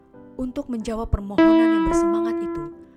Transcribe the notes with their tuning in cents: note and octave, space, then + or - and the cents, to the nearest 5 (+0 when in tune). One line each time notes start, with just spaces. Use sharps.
E4 -20
E4 +40